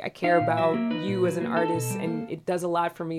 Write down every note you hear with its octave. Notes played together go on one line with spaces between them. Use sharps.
D#4 F5
A#2
F#3 E5
A#3
D#4 B4
A#2
F#3
A#3
D#4 A4
B2
G3
A#3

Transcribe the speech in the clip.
I care about you as an artist, and it does a lot for me.